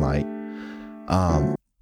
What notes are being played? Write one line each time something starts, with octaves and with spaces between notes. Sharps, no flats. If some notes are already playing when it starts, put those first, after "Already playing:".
Already playing: A3 D4 G4
D3 F3 A3 C#4 F#4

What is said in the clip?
light um